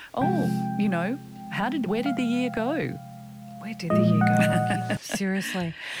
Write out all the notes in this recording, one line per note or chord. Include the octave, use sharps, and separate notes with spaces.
C3 F3 G#3 G5
F5
A#2 F3 G#3 D#5
F#5
D#5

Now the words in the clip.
Oh, you know, how did where did the year go? Where did the year go, Monkey? Seriously.